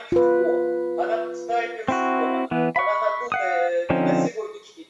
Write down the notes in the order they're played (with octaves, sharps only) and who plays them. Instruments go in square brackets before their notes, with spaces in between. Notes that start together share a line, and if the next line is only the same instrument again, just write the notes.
[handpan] F4 B4
[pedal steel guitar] C4 E4 F#4
E3 B3
B5 C#6
F5 F#5 D#6
D3 F3 C4 C#4 D#4